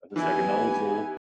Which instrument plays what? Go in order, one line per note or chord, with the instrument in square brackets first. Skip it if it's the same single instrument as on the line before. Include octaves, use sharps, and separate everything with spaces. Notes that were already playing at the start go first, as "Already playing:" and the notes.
[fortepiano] E3 E4 [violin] B3 G#5 [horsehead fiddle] D#4 G4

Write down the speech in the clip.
Das ist ja genauso